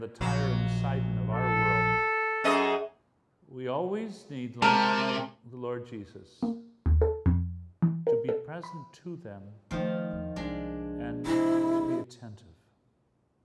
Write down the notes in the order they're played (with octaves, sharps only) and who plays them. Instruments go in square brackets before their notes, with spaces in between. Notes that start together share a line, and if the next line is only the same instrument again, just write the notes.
[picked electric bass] A#1 [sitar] F#3
[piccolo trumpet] A4
[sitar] F#2 G#4 D#5
[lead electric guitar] C3 [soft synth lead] G#3 [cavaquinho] A#4 [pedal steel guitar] A5
[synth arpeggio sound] A#3
D#2
A4
F2
E3
A#4
A4
B5
[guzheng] D#3 F3 F4 [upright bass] A3 C#4
[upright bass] E2
[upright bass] C2 D#4 [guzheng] G#3 D4
[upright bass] A1 [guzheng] C3 G#3 [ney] E4